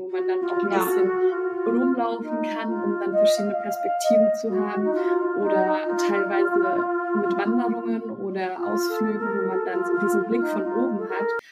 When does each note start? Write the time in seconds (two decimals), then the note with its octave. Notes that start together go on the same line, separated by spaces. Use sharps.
0.10 F#4
0.40 F4
0.73 A4
0.85 F#4
1.21 F#4
1.30 F4
2.21 D#4
2.67 F4
3.13 D#5
3.36 F5
3.58 F5
3.81 F5
4.03 D#5
4.49 F#4
4.84 D#4
4.94 F4
5.40 D#4
5.85 F4
8.57 F4
8.89 A4
9.18 A#4
9.49 A4
9.71 F4
9.94 F4
10.17 F4
10.40 D#4
10.63 F4
10.98 A4
11.08 A#4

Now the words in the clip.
wo man dann auch ein ja. bisschen rumlaufen kann, um dann verschiedene Perspektiven zu haben oder teilweise mit Wanderungen oder Ausflügen, wo man dann so diesen Blick von oben hat.